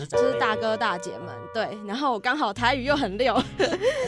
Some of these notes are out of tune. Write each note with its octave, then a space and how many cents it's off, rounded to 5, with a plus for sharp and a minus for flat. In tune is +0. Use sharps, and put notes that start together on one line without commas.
B4 -40 D5 -20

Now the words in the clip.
就是大哥大姐们。对，然后我刚好台语又很溜，